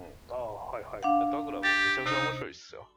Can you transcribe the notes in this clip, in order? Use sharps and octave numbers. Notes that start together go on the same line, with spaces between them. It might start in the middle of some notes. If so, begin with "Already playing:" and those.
D4 F5 F#5
G4 A6
C3 D#4